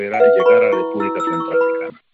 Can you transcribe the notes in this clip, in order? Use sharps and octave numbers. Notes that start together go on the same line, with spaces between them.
F#5
B4 E5
C#6
B4 B5
E4 C#6
E4 E6
E6
E4
E6
C#6
B4
B5